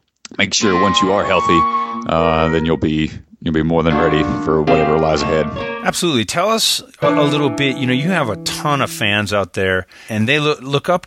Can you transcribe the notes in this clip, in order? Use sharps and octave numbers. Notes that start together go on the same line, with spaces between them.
A#2 C6
C#6
A#4
D3 D#3 A#3 D4 F#4
C4 G4 G#4 A#4 F5
A3 A#3 D#4
A#3 A#4 C#5
E3 D4